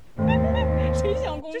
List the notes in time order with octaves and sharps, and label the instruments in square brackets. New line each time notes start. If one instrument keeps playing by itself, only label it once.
[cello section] D#2 [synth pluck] G#2 D#3 A3 [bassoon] C4